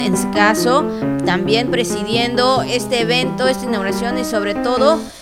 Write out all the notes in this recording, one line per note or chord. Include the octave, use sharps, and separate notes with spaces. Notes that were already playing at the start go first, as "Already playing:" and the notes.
Already playing: B3
G3
D#4
F3
A3
C#3
F3
C#3
F3
G#3
C3
G#3
C3
G#3
E3
G3
G3
A#3
G3
D#4
D#4
C4
A3